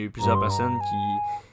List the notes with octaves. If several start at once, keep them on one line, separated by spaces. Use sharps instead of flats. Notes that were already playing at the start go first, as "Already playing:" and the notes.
G2 A#5
C6
A#5
G#5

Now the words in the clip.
a eu plusieurs personnes qui,